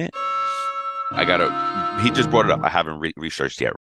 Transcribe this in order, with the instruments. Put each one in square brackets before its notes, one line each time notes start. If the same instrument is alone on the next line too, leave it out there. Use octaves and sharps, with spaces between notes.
[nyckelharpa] C#5 [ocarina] E6
[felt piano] C#3 [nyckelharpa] D#4 F4
[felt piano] E1 D#3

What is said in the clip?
it? I gotta. He just brought it up. I haven't re- researched yet,